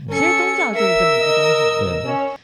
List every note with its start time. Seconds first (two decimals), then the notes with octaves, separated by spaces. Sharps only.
0.10 C#4 A4 C#7
0.74 A#4 E5 E6
1.21 D#5
2.06 C#4